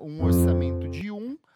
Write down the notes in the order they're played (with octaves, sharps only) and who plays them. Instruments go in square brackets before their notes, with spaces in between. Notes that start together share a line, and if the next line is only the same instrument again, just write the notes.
[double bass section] F2